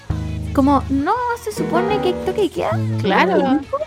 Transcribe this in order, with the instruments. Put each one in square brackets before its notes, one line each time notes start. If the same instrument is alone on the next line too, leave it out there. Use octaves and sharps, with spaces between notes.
[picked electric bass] D#2 G#2 D#3
[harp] E3 B3 F#4 [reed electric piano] G#3 A#3 A#4
[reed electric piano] A#3 [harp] G#4 A#4 B4
[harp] D2 [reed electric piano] B3 C#4 G5
[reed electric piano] A#3
[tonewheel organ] A2
F#3